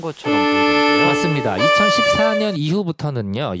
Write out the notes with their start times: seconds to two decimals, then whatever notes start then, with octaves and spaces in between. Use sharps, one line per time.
0.25 D4 A4
1.59 D5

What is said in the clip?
것처럼 보이던데요. 맞습니다. 2014년 이후부터는요